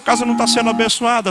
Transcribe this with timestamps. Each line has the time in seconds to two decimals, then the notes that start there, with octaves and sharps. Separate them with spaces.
0.07 A#3 D#4 G#5
0.30 G#5
0.53 F5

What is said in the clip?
casa não está sendo abençoada,